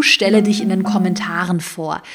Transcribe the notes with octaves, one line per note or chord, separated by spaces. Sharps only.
A3
G#3
A3
G#3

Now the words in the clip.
Stelle dich in den Kommentaren vor.